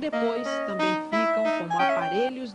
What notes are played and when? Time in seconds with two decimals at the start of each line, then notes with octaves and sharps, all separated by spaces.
0.13 A#3 D#5
0.24 E5
0.36 D#5
0.45 C#4
0.79 D#4
1.12 E4 E5
1.45 D#4
1.70 G#5
1.79 C#4 G5
1.89 E5
2.02 G5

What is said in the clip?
depois também ficam como aparelhos